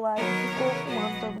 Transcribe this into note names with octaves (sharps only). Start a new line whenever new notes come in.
D#3 F#3 B3 A#4 C#5
C#3 E3 B3
B2 F#3 B3 D#5 F#5